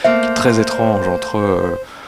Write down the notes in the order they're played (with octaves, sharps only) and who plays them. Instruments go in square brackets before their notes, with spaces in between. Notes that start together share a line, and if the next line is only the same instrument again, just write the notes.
[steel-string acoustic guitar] A3 A#3 [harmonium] C5 [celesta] E5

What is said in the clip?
qui est très étrange entre